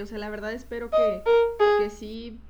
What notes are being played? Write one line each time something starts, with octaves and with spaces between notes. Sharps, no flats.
D#5
A#4
G#4